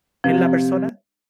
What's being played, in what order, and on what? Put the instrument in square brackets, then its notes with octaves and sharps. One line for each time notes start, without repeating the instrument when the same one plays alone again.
[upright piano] C3 [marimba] F3